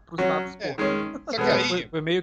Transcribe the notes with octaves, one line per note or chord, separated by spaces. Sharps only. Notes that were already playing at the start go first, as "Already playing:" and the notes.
F#3 C#4 F#4
D#3 G#3 C#4
B2 G#3 B3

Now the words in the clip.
pro status quo. É, Só que É, aí, foi, foi meio